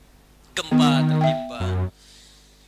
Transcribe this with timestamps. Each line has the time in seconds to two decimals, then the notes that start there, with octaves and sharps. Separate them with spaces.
0.71 D#3 B3
1.21 E5 G5
1.60 F#2